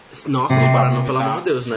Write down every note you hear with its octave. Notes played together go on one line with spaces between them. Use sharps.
C3